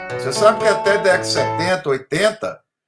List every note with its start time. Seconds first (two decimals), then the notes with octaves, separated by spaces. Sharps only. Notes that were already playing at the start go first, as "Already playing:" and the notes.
Already playing: F#3 F#4
0.10 B2
0.35 A3
0.60 A3
0.86 A3
1.11 A2
1.36 A2 A4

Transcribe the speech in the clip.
você sabe que até década de 70, 80,